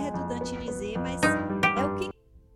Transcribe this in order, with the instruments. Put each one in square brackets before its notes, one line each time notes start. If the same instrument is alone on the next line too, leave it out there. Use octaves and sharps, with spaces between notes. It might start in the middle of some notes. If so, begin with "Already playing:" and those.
Already playing: [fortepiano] F2 G#3
F2
B3
B3
F2
[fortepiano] G2 [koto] D#4
[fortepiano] G3
[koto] G4
[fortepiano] G2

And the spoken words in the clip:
redundante dizer, mas é o que